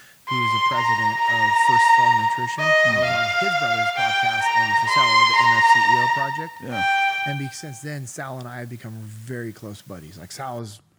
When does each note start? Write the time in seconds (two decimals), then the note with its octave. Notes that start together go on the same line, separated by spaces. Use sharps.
0.28 C6
0.74 A#5
1.20 A#5
2.58 D#5
3.04 F5
3.97 G5
4.43 A#5
4.89 C6
5.35 A#5
6.73 G5